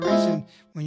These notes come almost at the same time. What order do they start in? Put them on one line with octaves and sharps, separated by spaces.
C5 F4 G#3 E4